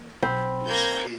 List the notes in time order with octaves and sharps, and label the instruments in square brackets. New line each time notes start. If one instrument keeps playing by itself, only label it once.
[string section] B1 [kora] C4 [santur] B5
[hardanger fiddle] A#3 [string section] G6 G#6 A#6